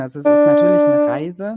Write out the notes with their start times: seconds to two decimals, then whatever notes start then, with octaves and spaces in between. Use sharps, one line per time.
0.25 D4